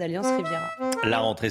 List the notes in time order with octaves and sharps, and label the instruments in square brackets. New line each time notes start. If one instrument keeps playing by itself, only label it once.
[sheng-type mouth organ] C4
E5
C4
A#4
C4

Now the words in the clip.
Alliance Riviera. La rentrée